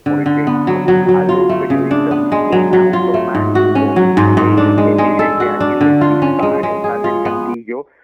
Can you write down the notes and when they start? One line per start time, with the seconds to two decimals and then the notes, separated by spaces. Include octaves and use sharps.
0.06 D3
0.26 D3
0.47 B3
0.67 F#3
0.88 F#3
1.09 F#3
1.29 F4
1.49 A3
1.70 C#3
1.91 D4
2.11 B3
2.32 G#3
2.52 F#3
2.73 F#3
2.93 F4
3.14 A3
3.35 G#2
3.55 F#4
3.75 C#4
3.96 F#3
4.17 G#2
4.37 G#2
4.57 D4
4.78 G#3
4.98 G#3
5.19 A4
5.40 F#4
5.60 D4
5.81 D3
6.01 F4
6.22 C#4
6.43 G#3
6.63 G#3
6.84 G#4
7.04 F4
7.25 B3